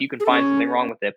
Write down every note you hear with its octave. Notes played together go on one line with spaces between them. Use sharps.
G#4
A4
C#4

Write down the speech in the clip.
you can find something wrong with it.